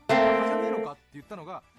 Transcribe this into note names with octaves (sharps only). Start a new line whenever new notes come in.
A3 A#3 C4